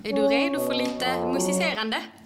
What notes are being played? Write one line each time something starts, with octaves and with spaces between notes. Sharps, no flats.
C#4
B2
F2
F#3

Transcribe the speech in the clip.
är du redo för lite musicerande?